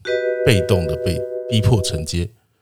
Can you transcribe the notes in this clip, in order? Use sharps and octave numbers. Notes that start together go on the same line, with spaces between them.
F#4 G4 B4 D#5